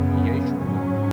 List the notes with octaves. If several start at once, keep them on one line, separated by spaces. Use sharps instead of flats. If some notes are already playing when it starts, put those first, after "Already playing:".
Already playing: F#2 C#3 B3
G#2 F#3 C#4